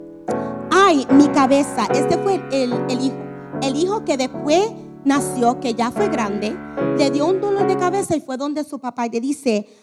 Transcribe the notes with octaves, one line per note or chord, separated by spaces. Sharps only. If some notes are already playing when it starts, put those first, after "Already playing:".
Already playing: E3 G#3 D4
E2 B2 A3 C#4 F#4
C#2 B2 F#3 C#4
C#3 G#3 B3 F#4 B4
C#3 F#3 B3 D4 F#4
D2 D3 A3
D3 F#3 A3 E4
D2 D3 F#3 C#4 F#4
D2 D3 A3
C#3 E3 G#3 C#4
C#3 G#3 C#4 F#4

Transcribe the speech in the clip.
ay, mi cabeza, este fue el, el hijo, el hijo que después nació, que ya fue grande, le dio un dolor de cabeza y fue donde su papá y le dice,